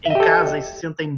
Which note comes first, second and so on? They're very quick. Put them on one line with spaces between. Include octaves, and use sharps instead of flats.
E5 D#5 G4 A4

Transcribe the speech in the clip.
em casa e se sentem